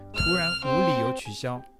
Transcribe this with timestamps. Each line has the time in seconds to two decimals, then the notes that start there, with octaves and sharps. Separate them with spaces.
0.15 F6
0.65 C4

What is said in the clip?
突然无理由取消，